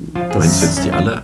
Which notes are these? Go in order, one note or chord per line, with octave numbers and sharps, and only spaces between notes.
F3 F4
G#4
F#2
D4
F#2 C#4
F4